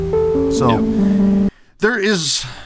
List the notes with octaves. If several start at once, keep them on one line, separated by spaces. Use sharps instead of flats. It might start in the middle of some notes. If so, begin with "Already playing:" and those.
Already playing: E2 E3 G4
A4
C#4
A#3
A3
G3
G3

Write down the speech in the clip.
So yeah. there is